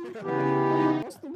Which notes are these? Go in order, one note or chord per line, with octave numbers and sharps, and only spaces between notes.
C#3 E3 B3 G4
D#4